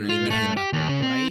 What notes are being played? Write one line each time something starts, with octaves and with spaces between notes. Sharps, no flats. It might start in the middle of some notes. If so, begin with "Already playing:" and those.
F4
A3
G4
D#2
C#3
C4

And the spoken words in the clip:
pero el verdad, indigente- verdad. Por, por ahí